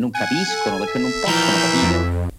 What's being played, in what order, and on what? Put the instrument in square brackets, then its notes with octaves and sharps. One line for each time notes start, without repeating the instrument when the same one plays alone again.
[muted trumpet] F#5 [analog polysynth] G#5
[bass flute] A4
[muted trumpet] E5
[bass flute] E3 [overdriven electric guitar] F3 A#4 [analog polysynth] G6
[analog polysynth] F2